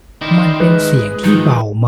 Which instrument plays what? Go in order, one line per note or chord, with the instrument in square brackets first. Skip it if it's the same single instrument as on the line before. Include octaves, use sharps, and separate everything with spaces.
[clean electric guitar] D#3 D#4 E4 [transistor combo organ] D5 G5 C6
[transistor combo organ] G#3 [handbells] B4
[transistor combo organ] G#2 F3 G#3 [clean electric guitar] D#3 [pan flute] D#4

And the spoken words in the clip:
มันเป็นเสียงที่เบา